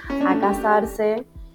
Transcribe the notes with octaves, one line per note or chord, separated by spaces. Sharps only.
C#4
D4
A3
G4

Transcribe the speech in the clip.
a casarse